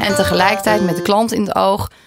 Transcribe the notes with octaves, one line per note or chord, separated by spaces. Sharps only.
D4
G3
F3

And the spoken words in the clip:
En tegelijkertijd met de klant in het oog